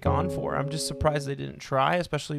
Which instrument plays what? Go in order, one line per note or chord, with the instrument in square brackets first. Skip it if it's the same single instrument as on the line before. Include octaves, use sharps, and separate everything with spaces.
[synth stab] F2 D#3 [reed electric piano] C4 G#4 C#5